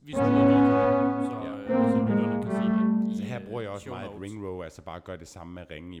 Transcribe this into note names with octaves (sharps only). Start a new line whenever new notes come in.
A2 B3 C#4
A2 A#3 C4
G#3 A#3
G3 A3